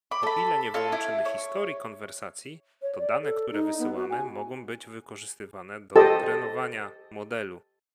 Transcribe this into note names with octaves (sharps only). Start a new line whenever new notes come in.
B5 D6
A4 B5
F4 A4 C#5
E4
C#5
C#5
D5
A4
D#4
B3
F#4
G#5
G4 A4 C5 D#5